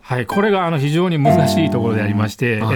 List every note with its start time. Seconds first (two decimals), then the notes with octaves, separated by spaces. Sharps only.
0.32 G5
1.25 G2 A#3 F4 E5 F5